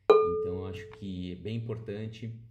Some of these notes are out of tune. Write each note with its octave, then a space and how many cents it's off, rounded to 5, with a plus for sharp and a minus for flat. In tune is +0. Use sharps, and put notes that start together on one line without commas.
A4 -25